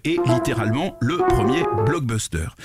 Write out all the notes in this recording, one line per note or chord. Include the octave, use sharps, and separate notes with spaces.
F4
E4
F#4
F4
G4
G#4
A4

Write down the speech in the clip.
et littéralement le premier blockbuster.